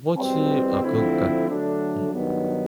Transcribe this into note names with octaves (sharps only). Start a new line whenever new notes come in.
E2 B2 G3 C4
D3 F3 A3 C4 E4
D3 F#3 A3 D4
G2 D#3 F#3 B3 D#4